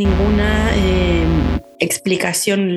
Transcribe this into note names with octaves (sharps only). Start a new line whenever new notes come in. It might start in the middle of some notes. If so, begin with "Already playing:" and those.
A1 D#2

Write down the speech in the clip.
ninguna eh, explicación